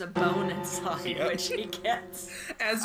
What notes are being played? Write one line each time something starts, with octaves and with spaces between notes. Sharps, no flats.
G1 F3 F#3 A5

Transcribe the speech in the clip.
a bone inside, Yep. which he gets. as